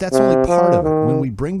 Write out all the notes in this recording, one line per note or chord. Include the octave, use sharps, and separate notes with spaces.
C3
F3
D#3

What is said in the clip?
that's only part of it. When we bring